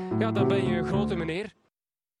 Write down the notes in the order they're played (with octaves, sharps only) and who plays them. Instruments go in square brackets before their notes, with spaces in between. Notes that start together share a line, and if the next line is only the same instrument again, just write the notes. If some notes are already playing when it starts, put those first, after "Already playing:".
Already playing: [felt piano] F#3
A2
F#4
C3 G4
D2 F#4
D2